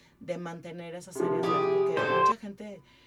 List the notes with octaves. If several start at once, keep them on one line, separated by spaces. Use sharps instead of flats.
C3 F3
C3 E4 G4 G#4
D3 G4 A4 C5